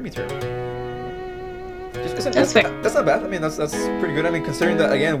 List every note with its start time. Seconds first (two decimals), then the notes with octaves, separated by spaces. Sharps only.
0.16 B2 F#4
0.29 C#3
0.41 B2
1.94 B2 F#4
2.17 A#2
2.39 B2 D#4
2.55 B2
2.61 C#3
2.83 F#3 A#3
3.72 G#3 B3 E4
4.62 G#3 B3 D#4